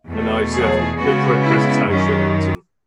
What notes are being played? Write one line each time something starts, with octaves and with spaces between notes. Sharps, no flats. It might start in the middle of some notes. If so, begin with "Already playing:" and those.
E2 B2 A3
G#4
C#3 G#3 B3 F#4
E4
F#2 D#3 F#3 C#4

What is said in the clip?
and I used to have Oh. to do pre- presentations, and